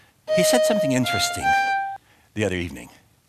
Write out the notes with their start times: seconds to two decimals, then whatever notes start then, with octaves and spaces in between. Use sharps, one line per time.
0.29 D#5
1.04 F5
1.42 G5